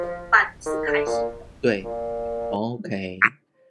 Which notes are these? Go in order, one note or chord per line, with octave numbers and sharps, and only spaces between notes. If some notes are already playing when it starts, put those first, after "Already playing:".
Already playing: F3
D#3
D3
A#2
A#2